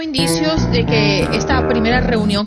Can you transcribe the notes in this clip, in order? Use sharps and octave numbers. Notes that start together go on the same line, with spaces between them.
E3
A#1
D3
D#2
D#2
F1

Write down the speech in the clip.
indicios de que esta primera reunión